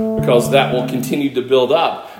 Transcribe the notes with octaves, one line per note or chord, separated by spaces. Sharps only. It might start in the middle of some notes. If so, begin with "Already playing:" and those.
Already playing: A3
D3
D3
C4